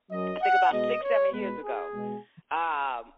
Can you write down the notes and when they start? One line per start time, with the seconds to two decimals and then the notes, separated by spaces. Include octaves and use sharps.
0.11 F#2 F#3 D#5
0.42 F#5
0.72 B2 G#3 D#5
1.02 C#5
1.32 B2 G#3 B4
1.63 G#4
1.93 B2 G#3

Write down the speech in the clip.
I think about six, seven years ago. Um,